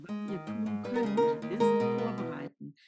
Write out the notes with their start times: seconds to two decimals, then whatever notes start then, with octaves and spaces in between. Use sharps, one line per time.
0.09 G#3
0.28 D#3
0.47 G#2
0.66 G#2
0.84 G3 B4
0.95 A#4
1.03 C#3 G#4
1.17 A#4
1.22 D#2
1.42 D#2
1.60 G#3 A#4
1.80 B2
1.98 B3
2.18 E2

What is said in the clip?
was ihr tun könnt, ist vorbereiten.